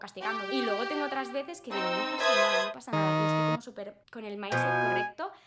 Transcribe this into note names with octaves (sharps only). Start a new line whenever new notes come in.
G4
C4 D#4 E6
B4 C5 E5 A5 D#6 G#6
D#3
B2 F3 G#5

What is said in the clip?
castigando. Y luego tengo otras veces que digo, no pasa nada, no pasa nada. Y estoy como súper con el mindset correcto